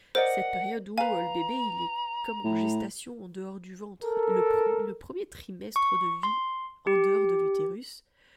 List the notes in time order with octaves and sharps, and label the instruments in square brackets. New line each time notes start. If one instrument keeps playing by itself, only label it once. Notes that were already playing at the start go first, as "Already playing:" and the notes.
[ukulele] A#4 D5 D#5 [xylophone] C5 [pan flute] F#5
[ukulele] B4 F5 [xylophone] G#5 [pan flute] A#5
[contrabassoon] A2
[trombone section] A4 A#4
[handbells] C#6
C6
G4